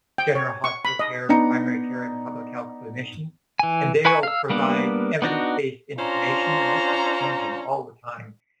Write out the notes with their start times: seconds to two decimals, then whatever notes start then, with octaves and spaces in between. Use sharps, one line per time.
0.18 G5
0.35 C#5
0.64 C#6
0.85 B5
0.99 D#5
1.29 B3 D4 D#4 A#5 C#7
3.59 E3 G#5
4.05 E4 B4 G#5 C#6
4.23 F5 E6
4.50 G3 A#3 B3 D4
5.22 B3 D4 D#4 F#4
5.98 C#4 D4 F4 C5 A#5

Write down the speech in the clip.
general hospital care, primary care, and public health clinicians. And they'll provide evidence-based information, and this is changing all the time,